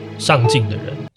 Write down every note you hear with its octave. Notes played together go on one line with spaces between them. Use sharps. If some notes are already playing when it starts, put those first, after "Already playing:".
Already playing: G#2 D#3 A3 E4 G#4
A4